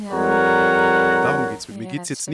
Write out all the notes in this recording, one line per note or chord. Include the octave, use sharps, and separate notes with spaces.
F2 G3 A#4 C#5 F#5 A#5